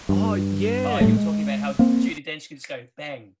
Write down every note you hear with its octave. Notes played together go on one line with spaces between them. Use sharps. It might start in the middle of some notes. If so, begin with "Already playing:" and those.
G2
A2 G3 A3
G#3
A#3 C4